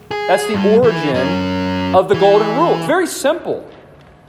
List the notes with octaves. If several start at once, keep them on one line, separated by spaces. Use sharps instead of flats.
G#4
G2 G3
E3
F#2 C#4
E3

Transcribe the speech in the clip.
that's the origin of the golden rule. It's very simple.